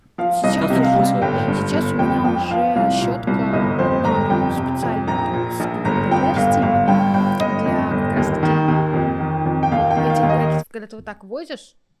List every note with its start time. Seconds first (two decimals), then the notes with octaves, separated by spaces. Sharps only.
0.18 F3 F5
0.44 C2 D#5
0.70 C3
0.83 F5
0.95 G3
1.22 G1 G5
1.48 G2
1.73 G1
1.98 F2 G5
2.24 F3 G5
2.51 F3 F5
2.76 C2 F5
3.01 A#2
3.27 C2
3.53 G1 D#5
3.79 F2 C5
4.04 G1 A#5
4.30 F2 G5
4.56 C3
4.82 F2
5.07 A#1 A#5
5.33 A#2
5.60 A#1
5.85 G1 A#5
6.11 F2 G5
6.36 G1 F5
6.62 G1 F5
6.88 G2 G5
7.14 G1 G5
7.39 G1 D#5
7.66 F2
7.91 G1
8.17 D#2
8.43 D#3
8.68 D#2
8.94 F2
9.20 D#3
9.45 F2
9.63 G5
9.72 D#2 F5
9.91 G5
9.97 D#3
10.10 F5
10.23 D#2
10.29 D#5